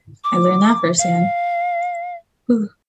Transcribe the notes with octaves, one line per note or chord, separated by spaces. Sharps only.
D6
F5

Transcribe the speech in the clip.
I learned that firsthand. Whew.